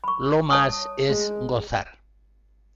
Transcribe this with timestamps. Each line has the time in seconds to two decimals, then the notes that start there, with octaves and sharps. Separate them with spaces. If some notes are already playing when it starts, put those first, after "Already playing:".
0.04 B5 C#6
0.51 C#5 A5 D#6
1.09 G#3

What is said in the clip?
lo más es gozar.